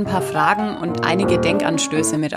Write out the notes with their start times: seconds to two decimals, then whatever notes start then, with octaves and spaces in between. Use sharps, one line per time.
0.05 C#2
0.19 G4
0.35 G#5
0.59 F#5
0.88 A#2
1.23 D#1
1.48 D4
1.74 C#4
1.96 A2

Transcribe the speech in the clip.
ein paar Fragen und einige Denkanstöße mit